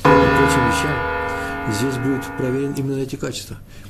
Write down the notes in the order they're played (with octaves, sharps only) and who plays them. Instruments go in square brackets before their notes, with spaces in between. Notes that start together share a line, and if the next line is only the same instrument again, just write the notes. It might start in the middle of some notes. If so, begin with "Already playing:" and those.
[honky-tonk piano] D#2 C#3 B4